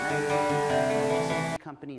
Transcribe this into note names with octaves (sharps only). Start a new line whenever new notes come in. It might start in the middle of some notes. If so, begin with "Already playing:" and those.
Already playing: G3 F#4 G#4
D3
G3
D3
C3
A3
E3
E3